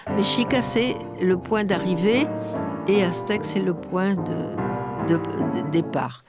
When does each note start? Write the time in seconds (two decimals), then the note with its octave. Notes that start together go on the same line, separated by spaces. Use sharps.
0.07 G2 D3 G3 C4
0.48 C#2 B2 G3
0.89 A2 F3 A#3 D4
1.30 E2 C3 F3
1.71 C#3 E3 G3 A#3 D4
2.12 A2 F#3 A#3 D#4
2.53 G2 E3 A3 C#4 E4
2.94 A#2 G3 B3
3.35 G2 D#3 F#3 A3
3.76 D#2 D3 G3 C4
4.17 G#2 F3 G#3 B3 D#4
4.57 C2 A#2 G3 B3
4.98 G#2 E3 G3
5.39 C#3 F#3 A3 C#4 E4
5.81 C3 E3 A3 C#4